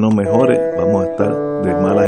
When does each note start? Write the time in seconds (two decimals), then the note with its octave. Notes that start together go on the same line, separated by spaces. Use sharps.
0.25 E3
0.72 E3
1.20 D3
1.68 D3
1.90 E3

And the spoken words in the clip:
no mejore, vamos a estar de malas